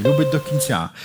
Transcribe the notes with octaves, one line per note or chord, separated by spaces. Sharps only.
C5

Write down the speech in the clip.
любить до кінця.